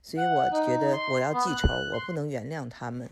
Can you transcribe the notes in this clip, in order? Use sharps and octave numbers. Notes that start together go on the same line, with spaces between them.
F#5
D#4
C6
B3
F#6
C6